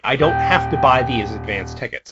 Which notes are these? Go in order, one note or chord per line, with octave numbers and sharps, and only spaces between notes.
D#1 G5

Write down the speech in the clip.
I don't have to buy these advanced tickets.